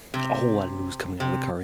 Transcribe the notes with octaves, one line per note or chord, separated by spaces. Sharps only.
C3
C3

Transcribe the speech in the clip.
a whole lot of news coming out of the car